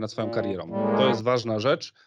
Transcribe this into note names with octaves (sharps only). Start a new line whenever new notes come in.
A#2
A2 G3 G#3 A#3